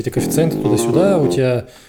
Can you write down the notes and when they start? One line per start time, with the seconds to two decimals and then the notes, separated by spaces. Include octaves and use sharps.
0.17 E1
0.33 F#1
0.49 G#1
0.64 G#2
0.78 A#2
0.92 E2
1.05 D2
1.22 F2